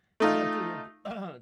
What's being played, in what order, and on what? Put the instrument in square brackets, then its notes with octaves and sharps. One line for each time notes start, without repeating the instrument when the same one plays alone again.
[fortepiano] A3 D#4 F4